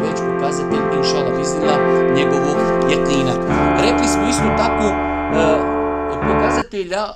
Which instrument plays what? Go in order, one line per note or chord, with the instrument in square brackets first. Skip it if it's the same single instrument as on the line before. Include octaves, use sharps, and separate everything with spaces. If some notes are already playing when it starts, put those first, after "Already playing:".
Already playing: [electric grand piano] F3 A3 C4 G4
F3 A3 C4 G4
F3 A3 C4 G4
F3 A3 C4 G4
D2 D3 A3
D2 D3 A3
D2 D3 A3
D2 D3 A3